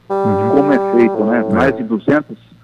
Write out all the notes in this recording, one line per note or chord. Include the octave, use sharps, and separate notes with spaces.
G3
A2